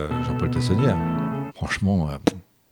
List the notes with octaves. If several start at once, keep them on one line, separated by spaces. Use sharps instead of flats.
B2 A4
B2
B2
B2 B4
E2
A4
E2
A3
C#3
C#3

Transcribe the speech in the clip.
Jean-Paul Tessonnière. Franchement,